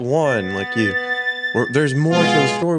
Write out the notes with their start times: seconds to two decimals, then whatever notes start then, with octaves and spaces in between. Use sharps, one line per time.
0.25 B3 A6
2.11 B2 G#3 F4 G#4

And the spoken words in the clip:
one. Like you, there's more to the story.